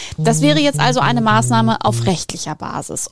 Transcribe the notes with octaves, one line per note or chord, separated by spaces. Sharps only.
D#3
D3
C#3
B2
A#2